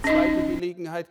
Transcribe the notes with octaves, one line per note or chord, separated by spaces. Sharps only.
C#4 D#4 D#5